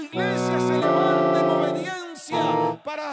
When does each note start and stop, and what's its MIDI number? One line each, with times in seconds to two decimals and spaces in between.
0.15 0.79 47
0.15 0.79 54
0.81 1.89 50
0.81 1.89 53
0.81 1.89 61
0.81 1.89 67
0.81 1.89 76
2.33 2.70 46
2.33 2.70 51
2.33 2.70 52
2.33 2.70 58
2.33 2.70 69
2.33 2.70 82